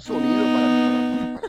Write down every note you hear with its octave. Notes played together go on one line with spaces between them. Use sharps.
B3 D#4